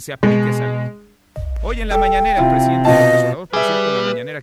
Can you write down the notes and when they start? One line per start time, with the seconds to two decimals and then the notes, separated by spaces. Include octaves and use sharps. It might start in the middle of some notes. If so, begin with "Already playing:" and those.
0.23 B2 G#3
1.91 A4 G5
2.37 C3 E4 F4
2.85 B2 F4 D#5 A5
3.53 G3 G#4 B4 E5